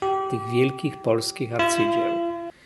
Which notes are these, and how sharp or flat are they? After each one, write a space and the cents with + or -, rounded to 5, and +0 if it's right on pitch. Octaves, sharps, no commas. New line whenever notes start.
G4 -25
F4 -45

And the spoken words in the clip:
tych wielkich polskich arcydzieł.